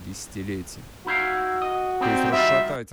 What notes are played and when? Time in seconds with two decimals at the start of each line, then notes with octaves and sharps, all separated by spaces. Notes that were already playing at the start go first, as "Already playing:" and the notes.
1.06 D#4 E4 F#4 F5
1.62 D#5
2.01 C4 D#4 G4 D5
2.32 G3 D#4 F4 E5